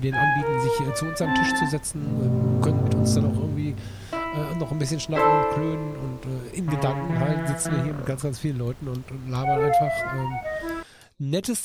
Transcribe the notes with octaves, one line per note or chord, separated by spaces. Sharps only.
G#5
A#4
D5
C4 A5
A1 G2 B2 G3
E4
D4 E4 A4 C5
C#3
E3
E3
D#1
F#5
A4
F5
E5
F4
A#5
F#5
D#5
E4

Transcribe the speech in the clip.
denen anbieten, sich äh, zu uns an den Tisch zu setzen, ähm, können mit uns dann auch irgendwie äh, noch ein bisschen schnacken und klönen und äh, in Gedanken halt sitzen wir hier mit ganz, ganz vielen Leuten und, und labern einfach ähm, nettes